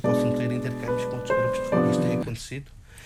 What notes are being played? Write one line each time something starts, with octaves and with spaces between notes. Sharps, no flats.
B2 G#3 D4 D5
B4
C5
C3 F3 B3 D4 D5